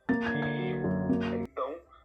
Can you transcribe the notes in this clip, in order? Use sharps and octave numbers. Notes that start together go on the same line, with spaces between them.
A#3 A6
G#6
D3
G#6
F#3
F#2
A#3